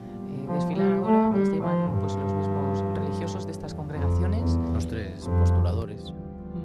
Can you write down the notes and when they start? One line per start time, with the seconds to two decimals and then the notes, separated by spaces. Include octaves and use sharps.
0.48 F3
0.75 G3
1.05 A3
1.33 G3
1.63 F3
1.91 G2
3.93 F2
4.36 E2
5.22 F2